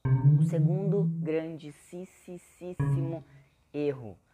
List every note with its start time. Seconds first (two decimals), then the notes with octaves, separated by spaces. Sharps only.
0.05 C3
0.14 C#3
0.23 D3
0.32 D#3
0.40 E3
0.54 D3
0.63 D#3
0.85 E3
2.80 C#3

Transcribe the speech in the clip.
O segundo grandíssimo erro